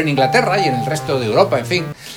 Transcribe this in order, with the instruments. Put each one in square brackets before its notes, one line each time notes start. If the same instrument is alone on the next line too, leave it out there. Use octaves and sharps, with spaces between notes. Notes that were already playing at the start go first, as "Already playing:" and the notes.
Already playing: [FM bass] D3
[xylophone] G5
G5
[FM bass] C3
A#2
A2
A#2
D3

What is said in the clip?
en Inglaterra y en el resto de Europa, en fin,